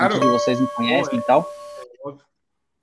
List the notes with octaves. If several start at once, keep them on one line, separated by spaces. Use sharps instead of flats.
D5 C#6